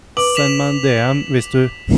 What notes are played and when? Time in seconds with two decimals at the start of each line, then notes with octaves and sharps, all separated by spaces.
0.17 B4 D6 F#7
0.35 B6 E7 F7